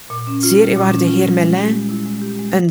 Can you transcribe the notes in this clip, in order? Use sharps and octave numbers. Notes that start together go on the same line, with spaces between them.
A#2
C#4
F4
G3
A#2
C#4
F4
G3
G#3
G4
G#3
E4
G#3
G4
G#3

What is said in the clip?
zeer eerwaarde heer Melin, een